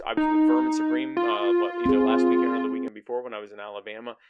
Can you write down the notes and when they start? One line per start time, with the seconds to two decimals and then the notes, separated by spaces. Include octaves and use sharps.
0.17 D#4
1.17 F4
1.86 C4 G#4